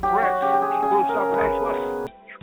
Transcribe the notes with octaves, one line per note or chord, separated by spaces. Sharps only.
F#3 G4
F#4
C#3 G4
G4
G#4
C#3 G#4
A#4
C#3
B4
B2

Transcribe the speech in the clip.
breasts, photoshopping her butt,